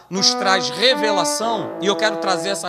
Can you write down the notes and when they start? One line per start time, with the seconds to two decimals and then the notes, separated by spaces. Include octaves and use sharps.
0.17 B3
0.91 D4
1.40 A1
1.72 E3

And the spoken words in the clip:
nos traz revelação, e eu quero trazer essa